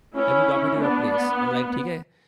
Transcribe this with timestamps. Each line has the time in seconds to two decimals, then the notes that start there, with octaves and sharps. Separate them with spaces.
0.16 C#4 E4
0.81 B3 D4
1.13 B3